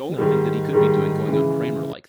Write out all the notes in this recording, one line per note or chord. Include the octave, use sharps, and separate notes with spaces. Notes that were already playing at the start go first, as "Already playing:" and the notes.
G#2 D#3 G3
G#2 D#3 G3
C#3 E3 G#3